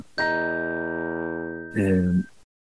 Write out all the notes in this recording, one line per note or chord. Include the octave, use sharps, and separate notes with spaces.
E2 D#5 A#5 G6 A#6